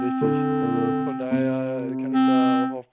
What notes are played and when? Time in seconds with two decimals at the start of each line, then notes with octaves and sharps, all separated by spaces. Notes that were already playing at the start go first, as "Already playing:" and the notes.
Already playing: C4
0.21 D3
1.31 C3
2.15 C4